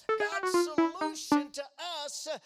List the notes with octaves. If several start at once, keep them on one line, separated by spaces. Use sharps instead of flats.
A4
G#4
G4
F#4
F4
E4
D#4
D4